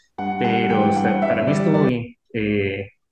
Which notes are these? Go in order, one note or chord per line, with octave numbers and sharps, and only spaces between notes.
G2 F#5
G3 F#5
E3 G5
G2 F#5
G2 E5
G3 D5
E3 D5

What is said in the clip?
Pero para mí estuvo bien, eh,